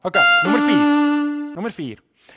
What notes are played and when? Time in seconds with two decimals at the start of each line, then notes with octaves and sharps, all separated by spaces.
0.15 F5
0.47 D4